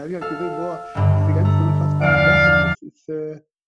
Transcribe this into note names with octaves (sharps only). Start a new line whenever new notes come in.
A4 F5
G1 G2 D3
A3 A#5
E2 F3 D5 F5 D7